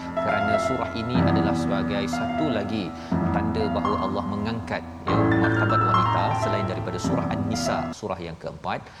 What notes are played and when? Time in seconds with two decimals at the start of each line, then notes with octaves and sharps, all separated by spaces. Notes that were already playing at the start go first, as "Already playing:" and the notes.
Already playing: F1 F2
0.17 E5
0.29 F5
0.41 F5
0.53 E5
1.15 E2 C3 E3 G3
2.13 F5
2.29 F5
2.38 E5
3.11 F1 E2 E3
3.61 F5
3.85 C6
5.07 A1 A2 E3 G3 C6
5.32 A6
5.44 G6
5.56 F6
5.70 E6
5.81 E6
5.94 C6
6.06 A#5
6.18 A5
6.31 G5
6.42 E5
7.04 E2 C3 G3
7.53 F5
7.66 E5